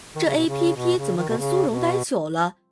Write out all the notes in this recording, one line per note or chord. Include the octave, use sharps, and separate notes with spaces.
D#3
C#3
B2
C#3
B2
C#3
D#3
B2
C#3
B2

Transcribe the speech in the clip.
：“这 A P P 怎么跟苏荣待久了，